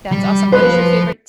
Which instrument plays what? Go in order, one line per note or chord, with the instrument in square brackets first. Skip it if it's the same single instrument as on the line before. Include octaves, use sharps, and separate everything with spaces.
[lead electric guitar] G3
[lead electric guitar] F3 C5 [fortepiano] B4